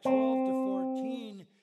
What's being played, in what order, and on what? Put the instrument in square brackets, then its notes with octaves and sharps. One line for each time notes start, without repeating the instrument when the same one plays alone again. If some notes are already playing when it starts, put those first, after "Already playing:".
[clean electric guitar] C4